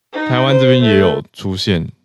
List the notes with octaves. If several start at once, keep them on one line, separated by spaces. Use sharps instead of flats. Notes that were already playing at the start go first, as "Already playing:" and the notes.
D#4
C5
A3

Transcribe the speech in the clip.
台湾这边也有出现